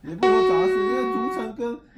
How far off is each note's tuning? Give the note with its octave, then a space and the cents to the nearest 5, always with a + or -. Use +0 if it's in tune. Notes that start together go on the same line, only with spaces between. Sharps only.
F#4 +15